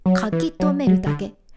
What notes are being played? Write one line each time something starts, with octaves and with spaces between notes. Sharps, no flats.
F#3
E3
F#3
F#3
D3